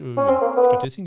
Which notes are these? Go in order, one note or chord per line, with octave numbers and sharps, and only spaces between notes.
C#4
C4
A#3
B3